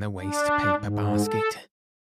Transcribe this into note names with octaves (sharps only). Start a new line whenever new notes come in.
D4
G#2
A4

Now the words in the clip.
the waste paper basket,